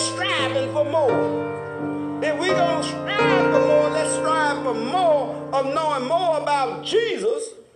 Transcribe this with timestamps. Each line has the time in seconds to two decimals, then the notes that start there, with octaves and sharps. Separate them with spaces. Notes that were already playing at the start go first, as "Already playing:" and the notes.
Already playing: A2 C5
0.39 A2
1.08 G2 D3 A#4 D5
1.79 G2 D3
2.48 F2 D3 C5 D#5
3.19 F2 D3 A#4
3.29 C5
3.40 A#4
3.54 C5